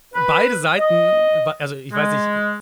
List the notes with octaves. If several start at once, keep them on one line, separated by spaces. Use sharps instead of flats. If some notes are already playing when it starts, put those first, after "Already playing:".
B4
D#5
G#3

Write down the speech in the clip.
beide Seiten, also ich weiß nicht,